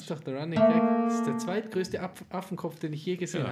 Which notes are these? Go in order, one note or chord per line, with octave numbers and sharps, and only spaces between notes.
A3 A#3 A#4 E5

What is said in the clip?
ist doch der Running Gag. Das ist der zweitgrößte Aff Affenkopf, den ich je gesehen Ja.